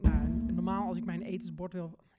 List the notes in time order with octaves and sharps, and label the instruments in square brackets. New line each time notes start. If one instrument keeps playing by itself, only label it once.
[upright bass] A3 A#3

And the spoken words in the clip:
Nou, normaal als ik mijn etensbord wil...